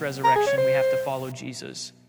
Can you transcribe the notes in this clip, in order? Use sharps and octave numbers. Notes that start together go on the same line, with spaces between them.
A#5
G#4
C#5
C5